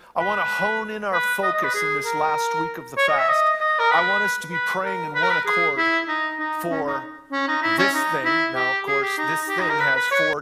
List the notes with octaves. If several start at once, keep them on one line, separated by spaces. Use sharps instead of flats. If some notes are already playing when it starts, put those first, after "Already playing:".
B4
B4
D#5
D#5
B4
G#4
A#4
C#5
D#5
E5
D#5
D#5
A#4
B4
B4
A#4
B4
A#4
B4
G#4
E4
D#4
D#4
C#4
D#4
C#4
D#4
E4
C#4
D#4
E4
G4
G#4
G4
D#4
G4
D#4
A#4
B4
B4
C#5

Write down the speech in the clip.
I want to hone in our focus in this last week of the fast. I want us to be praying in one accord for this thing. Now, of course, this thing has four